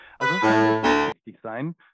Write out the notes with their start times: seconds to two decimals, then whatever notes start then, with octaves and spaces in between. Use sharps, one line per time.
0.21 B4
0.43 A2
0.84 D2